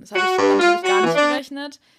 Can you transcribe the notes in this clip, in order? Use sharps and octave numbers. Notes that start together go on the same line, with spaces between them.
F#4
G2
F4
F#4
E3
D4